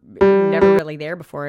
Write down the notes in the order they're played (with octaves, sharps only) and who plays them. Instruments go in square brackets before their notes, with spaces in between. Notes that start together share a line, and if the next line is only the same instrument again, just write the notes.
[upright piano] G3
G3